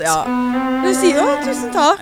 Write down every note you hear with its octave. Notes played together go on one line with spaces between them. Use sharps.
B3
C4
D4
B3